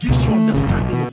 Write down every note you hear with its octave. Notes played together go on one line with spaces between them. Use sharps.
C#2 B2
A3
G#1 C#3
F#1
B1
B2